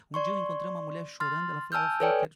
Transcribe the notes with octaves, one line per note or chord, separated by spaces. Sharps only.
D5 C6 C#6
C6 F6 A6
G#5 A5 E6 F6 G6
A4 B4 C#5 D5 G5 G#5